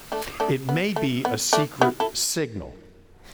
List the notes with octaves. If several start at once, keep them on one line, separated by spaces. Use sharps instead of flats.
A3 D4
A3 D4
B3
A3
B3
A3 D4
B3 E4
E4 A4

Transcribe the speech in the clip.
It may be a secret signal.